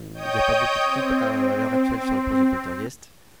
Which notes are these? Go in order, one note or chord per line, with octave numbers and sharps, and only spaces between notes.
C#5 D#5 G5 D#6 G6
C4